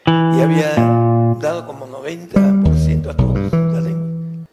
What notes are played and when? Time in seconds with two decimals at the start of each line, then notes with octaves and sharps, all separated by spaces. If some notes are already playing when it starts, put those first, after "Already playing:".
0.07 E3
0.77 A#2
2.36 G3
2.65 D#2
3.18 B1
3.35 G2
3.53 E3